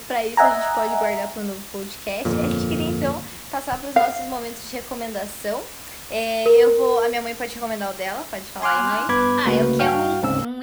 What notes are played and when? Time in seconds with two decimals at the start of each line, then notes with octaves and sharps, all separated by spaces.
0.37 D#5 E5 F#5 G#5 A#5
2.25 G1 F2 A#2
3.96 F5
6.46 A#4
8.62 G#5 C6 D6 F6 F#6
9.09 G2 B3 B4 B5 D6 G#6
9.45 C2 C#3 A3 A#3 F#4 B4
9.79 G2 F#4 F5 G5 F6
10.22 D2 G#2 C#3 C4 C#4 E6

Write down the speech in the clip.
pra isso a gente pode guardar para um novo podcast. A gente queria então passar para os nossos momentos de recomendação. É, eu vou. A minha mãe pode recomendar o dela, pode falar aí, Aham. mãe. Ah, é o que é um, um